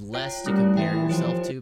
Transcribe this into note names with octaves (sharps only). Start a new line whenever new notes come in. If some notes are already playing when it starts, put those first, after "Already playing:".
F4 C#5 G5
G3 A3 C#4 E4 A#4
E3 G4 A#4 E5 G5
F3 G4 C#5 G5